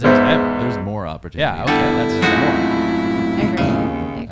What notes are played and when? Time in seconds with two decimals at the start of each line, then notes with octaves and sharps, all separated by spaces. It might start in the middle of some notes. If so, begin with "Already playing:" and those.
0.04 E2 G#2 B3 C5 E5
1.67 D3 G3 B3 E4 A4
2.22 F#2 A2 G#3 C4 D#4 F4 F#4 F5
3.57 D#2 C#3